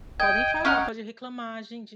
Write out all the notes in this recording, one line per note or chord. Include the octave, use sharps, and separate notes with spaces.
D#5 G5 G#6
C#4 D#4 F#5 F6